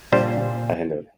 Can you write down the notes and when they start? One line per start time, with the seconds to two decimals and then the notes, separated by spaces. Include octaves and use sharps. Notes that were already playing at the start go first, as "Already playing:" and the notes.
0.12 A#2 G3 D4 G4 C5
0.37 A#2